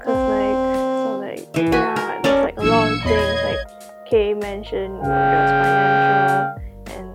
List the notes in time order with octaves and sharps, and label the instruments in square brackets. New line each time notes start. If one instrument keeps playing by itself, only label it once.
[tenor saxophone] C4
[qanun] E3 E5
F#4 G#5 B5
A#4
C#4 A4 A#4 D5
[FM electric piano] A#2 E3 F#3 [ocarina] D4 [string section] E6 G#6 C#7
[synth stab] E2 B5 C7 [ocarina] C#5 [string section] D#5 G#6
[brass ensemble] C#3 F5 G5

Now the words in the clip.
cause like, so like, yeah, there's like a lot of things like Kay mentioned. Where there's financial and